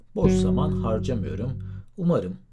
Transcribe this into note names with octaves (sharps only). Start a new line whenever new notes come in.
G1 F#3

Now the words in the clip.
boş zaman harcamıyorum. Umarım